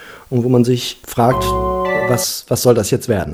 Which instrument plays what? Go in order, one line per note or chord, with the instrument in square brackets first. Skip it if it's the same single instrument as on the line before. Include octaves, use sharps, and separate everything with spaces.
[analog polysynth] B1 A2 [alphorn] F#3 [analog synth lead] C6
[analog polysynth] D5 A5 [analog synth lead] B6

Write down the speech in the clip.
und wo man sich fragt, was, was soll das jetzt werden?